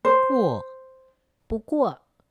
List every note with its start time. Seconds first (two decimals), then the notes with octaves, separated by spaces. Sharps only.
0.05 C5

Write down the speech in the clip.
cua. Bú cua.